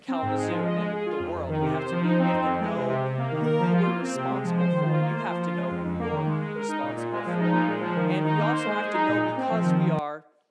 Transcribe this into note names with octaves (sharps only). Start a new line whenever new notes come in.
C4
G#2
G#3
F3
D#5
G#3
G#4
F4
F2
F2
D#3
C3
C5
F3
D#4
C4
F2
F2
G#3
C3
C3
C3
A#3
D#3
A#4
F3
F4
A#3
C4
C3
G#3
F3
C5
D#3
F4
A#3
C5
F3
F4
G#3
F2
F2
A#3
D#3
G#3
G#3
A#4
D#4
A#2
A#2
G#3
F3
D#4
A#2
G#3
F3
D#3
D#3
D#4
A#3
C5
G#3
G#4
D#4
A#2
A#2
C4
F3
D#3
D#3